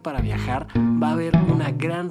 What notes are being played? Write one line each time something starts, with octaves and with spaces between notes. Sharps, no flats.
G#1
A#2
E3 F#3
B2 D3